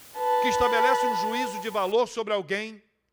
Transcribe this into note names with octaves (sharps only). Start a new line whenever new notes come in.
B4 A5